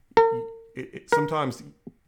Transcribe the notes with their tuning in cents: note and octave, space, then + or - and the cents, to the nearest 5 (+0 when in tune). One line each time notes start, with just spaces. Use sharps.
A#4 -45
A#4 +25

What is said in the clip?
it, it, sometimes,